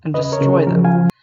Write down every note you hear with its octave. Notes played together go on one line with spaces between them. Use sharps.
C#3 B4 D#5
A#4 C#5
C#3
G#4
F3 F#4 A#4
F5 G#5
F3